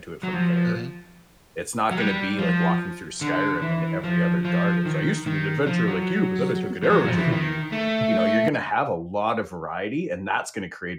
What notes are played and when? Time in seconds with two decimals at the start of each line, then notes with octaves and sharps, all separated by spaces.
0.23 F#3
0.33 F3
1.91 F#3
1.97 G3
2.39 F3
3.21 D3
3.62 E3
4.04 F3
4.45 F3
4.86 D#3
5.26 D#3
5.67 F3
5.87 F#3
6.83 F3
6.90 F#3
7.04 F3
7.17 E3
7.32 D#3
7.72 A3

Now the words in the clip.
to it from there. Mhm. It's not going to be like walking through Skyrim and every other guard is. I used to be an adventurer like you, but then I took an arrow to the knee. You know, you're going to have a lot of variety, and that's going to create